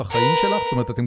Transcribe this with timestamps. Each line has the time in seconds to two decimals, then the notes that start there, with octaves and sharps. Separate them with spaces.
0.10 A#4 B4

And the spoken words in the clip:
החיים שלך? זאת אומרת, אתם